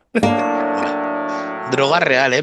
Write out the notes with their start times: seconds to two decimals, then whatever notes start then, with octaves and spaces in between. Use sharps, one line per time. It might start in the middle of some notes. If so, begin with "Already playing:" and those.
0.23 A2 F#3 A#3 D4